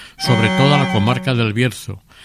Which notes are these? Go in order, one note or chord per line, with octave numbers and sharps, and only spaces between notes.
F#3 G5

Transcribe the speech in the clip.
sobre toda la comarca del Bierzo